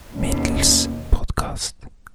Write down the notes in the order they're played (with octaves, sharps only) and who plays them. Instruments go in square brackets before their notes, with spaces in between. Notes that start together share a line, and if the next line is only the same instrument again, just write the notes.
[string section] D#2 B2 [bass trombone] C#4